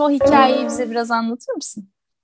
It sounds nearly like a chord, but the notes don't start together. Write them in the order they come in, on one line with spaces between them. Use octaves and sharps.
C#5 C#4 D4 A#3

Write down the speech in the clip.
O hikayeyi bize biraz anlatır mısın?